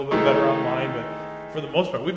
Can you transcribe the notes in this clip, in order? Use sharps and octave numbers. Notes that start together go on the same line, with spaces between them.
D#3 E3 G#3 A3 D#4